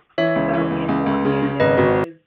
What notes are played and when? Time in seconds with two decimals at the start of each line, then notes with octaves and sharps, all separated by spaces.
0.18 E3 C#5 E5
0.36 C#2
0.53 E3
0.70 C#2
0.88 C#2
1.06 C#2
1.25 C#3
1.42 C#3
1.60 G#1 B4 D#5
1.78 G#1 F#4